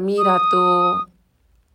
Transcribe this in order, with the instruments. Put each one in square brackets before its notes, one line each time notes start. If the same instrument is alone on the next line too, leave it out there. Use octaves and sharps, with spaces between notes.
[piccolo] D#6